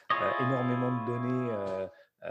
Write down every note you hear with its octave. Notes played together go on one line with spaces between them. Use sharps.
E4 F4 G#4 C#5 D#5